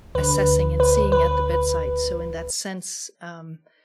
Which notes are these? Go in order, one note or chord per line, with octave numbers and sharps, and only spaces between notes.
D2 D3 B4
B4
B4